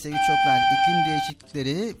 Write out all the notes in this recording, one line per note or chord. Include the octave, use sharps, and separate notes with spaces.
G5